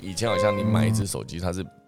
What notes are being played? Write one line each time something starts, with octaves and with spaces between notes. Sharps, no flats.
C5
A2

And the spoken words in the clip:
以前好像你买一只手机，它是